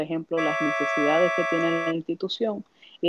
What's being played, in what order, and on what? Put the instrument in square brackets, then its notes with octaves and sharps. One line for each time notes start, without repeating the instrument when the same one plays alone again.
[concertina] C#5 E5 D6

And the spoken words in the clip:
ejemplo, las necesidades que tiene la institución y